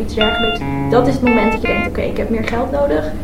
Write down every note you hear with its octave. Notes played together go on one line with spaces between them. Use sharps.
F5
C#3
A4
F4